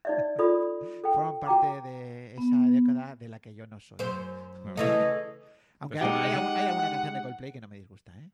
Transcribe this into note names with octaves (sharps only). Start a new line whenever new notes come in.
D#4 D5 E5
F4 A4 D5 B5 D#6
A4 G5
F#4 G5 A#5 D6
B3
F#2 C5
C#3 E3 A3 D#5
G#3 D#4 G4 F#5